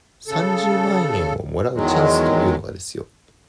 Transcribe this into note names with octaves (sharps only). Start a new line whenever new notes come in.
C#3 A4
E2 D#3 F#3 G#3